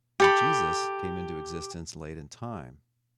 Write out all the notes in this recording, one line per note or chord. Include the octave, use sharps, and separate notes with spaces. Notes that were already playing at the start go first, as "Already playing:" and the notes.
G4 A4 B5